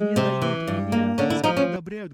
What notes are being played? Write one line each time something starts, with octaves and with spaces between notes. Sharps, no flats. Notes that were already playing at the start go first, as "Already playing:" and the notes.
Already playing: G#3
C3 C4
E3
G2
A#3
D3 C#4
E4
F3 D#4
C#4